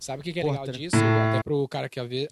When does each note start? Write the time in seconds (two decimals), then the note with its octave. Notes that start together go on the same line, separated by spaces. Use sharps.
0.93 A2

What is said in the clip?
Sabe o que, que é legal tra- disso? Até pro cara que às